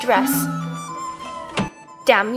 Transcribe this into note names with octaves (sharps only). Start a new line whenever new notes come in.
C4
C#4
E3